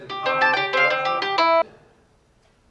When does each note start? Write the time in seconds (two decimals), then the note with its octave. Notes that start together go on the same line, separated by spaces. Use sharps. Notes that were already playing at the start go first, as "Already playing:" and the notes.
0.10 G4
0.26 C4
0.41 G4 A5
0.54 G4 G5
0.73 C4 F5
0.90 C4
1.05 G4
1.22 G4
1.38 E4